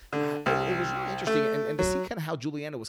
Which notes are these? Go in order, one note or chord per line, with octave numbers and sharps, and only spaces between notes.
D3
C2
A3
F#3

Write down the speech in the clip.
Uh, it, it was really interesting, and, and to see kind of how Juliana was